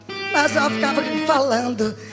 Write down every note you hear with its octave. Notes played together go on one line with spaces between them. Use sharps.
G4
A2
A3
D#4
D#4
D#4